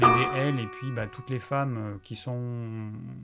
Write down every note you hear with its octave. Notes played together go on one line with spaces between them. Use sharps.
F#4 D6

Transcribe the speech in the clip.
l'aider elle et puis bah, toutes les femmes euh, qui sont